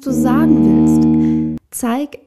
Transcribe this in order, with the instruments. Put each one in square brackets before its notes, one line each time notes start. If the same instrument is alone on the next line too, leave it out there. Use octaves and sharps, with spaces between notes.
[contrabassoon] D#2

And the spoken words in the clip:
du sagen willst. Zeig